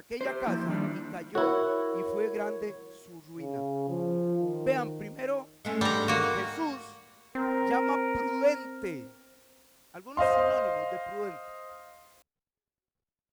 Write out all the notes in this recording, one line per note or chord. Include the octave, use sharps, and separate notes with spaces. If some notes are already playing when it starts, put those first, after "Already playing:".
G4 C5
F3 A#3 E4
D#3 G3 D4
E4 F#4 A#4 C#5
C#3
F3
D#3
G#3 A3 C#4
G#2 G3 B3 D4 A#5
A#3 F#4
C4 A#4
C5 D#5 F5 C6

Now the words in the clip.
aquella casa y cayó y fue grande su ruina. Vean, primero Jesús llama prudente, algunos sinónimos de prudente.